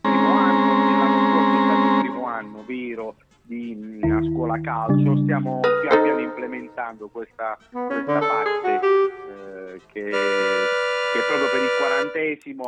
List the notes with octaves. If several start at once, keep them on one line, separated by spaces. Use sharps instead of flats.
G#3 C4 C#4 A#5
D#2 D#3 E4
C#3 G3 D4
B4 D#6 F6 A#6
D#4 A4 C5
B3
C#4
D3
A4
G#4
F#4
G4
B4 D5 F6